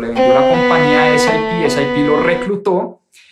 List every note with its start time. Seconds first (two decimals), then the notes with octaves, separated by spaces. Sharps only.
0.16 C4
0.54 B3
1.28 A3
1.65 B3